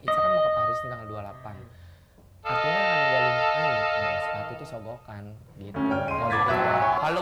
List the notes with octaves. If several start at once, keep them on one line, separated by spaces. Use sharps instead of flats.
D#5
A4 D#5 F5
D2 C#4
C#5 G5 F6
C6 D#7
B5 D6 G#6 A6 B6
B1 F#3 E5 F#6
C#5 G5 G#5 C#6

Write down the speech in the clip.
Ica kan mau ke Paris nih tanggal 28. Artinya kan akan ninggalin Ai. Nah, sepatu tuh sogokan gitu. Mau ditinggal. Kalau